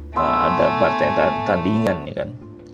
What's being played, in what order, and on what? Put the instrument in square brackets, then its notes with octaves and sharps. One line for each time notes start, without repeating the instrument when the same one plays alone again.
[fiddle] A3 [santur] B3 C6 E6 [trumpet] G#5